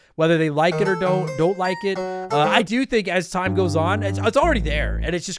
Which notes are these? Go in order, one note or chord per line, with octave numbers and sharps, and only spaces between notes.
D#3
A4
D#3
C5
A#5
F#3
A4
G#2
G2
A1